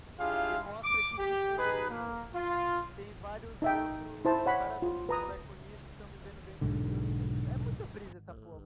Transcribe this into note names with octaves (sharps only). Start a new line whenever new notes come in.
D4 E4 F4 G4 G#4 F5
D6
G4
D#4 G#4 B4
A#3
F4
D#4 E5 G5
E4 C5 A5
C#5 F#5 B5
F4
B4 A#5 D#6
B1 G#2 D3